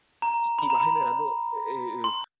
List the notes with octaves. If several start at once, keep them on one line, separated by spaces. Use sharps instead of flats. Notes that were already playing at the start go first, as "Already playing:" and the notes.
A#5
B5
A#5
B5
C6